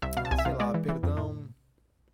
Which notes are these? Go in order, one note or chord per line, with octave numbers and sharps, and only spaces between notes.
C2 E5
B2 F5
A5
C2 G#5
E5
C2 F5
G#3 D5
E3
E3
F2
A2